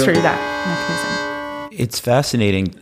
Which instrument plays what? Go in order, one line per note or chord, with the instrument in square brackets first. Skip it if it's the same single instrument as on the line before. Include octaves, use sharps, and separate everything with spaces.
[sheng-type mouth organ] D4 B5 C#6 [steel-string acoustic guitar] G#4 [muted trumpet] C5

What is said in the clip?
through that mechanism. It's fascinating.